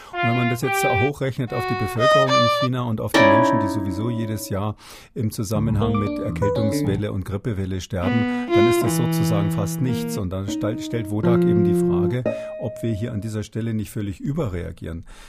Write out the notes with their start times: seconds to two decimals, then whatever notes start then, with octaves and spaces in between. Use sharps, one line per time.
0.13 F4
0.62 G4
1.50 F#4
1.98 D#5
2.29 D5
3.14 C#4 D#4 E4 D5
5.55 D2
5.68 C2
5.81 A#3
5.94 D6
6.06 D4
6.29 E2
6.42 B4
6.56 C#4
6.72 D3
6.84 A#1
8.03 B3
8.50 F4
8.85 E3
9.86 A#3
10.48 D#4
11.23 F3
12.26 D#5